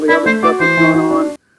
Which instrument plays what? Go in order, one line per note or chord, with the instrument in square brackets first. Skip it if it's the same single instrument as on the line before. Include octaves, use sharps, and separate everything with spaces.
[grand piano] D4 [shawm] E4
[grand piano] A3 [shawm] C5
[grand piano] F#4 [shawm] D5
[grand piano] E3 [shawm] C5
[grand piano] E3
F#4
D4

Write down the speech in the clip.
the other stuff that's gone on